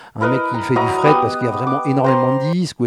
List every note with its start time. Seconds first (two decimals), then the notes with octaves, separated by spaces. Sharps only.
0.21 E4 A#4 B4 D#5
0.54 A#5
0.76 F#3 E4 D#5 A#5
1.04 B3 G4 D#6
1.67 D6
2.04 C5 A#5 C6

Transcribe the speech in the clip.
un mec qui fait du fret parce qu'il y a vraiment énormément de disques, ou